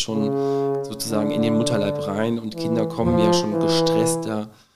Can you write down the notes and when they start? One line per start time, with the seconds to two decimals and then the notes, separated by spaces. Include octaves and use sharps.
0.12 C#3
1.08 D3
2.54 E3
3.02 F3
3.51 E3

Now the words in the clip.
schon sozusagen in den Mutterleib rein und Kinder kommen mhm. ja schon gestresster